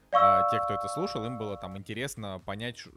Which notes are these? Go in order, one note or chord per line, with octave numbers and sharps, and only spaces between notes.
D5 F5 C#6 E6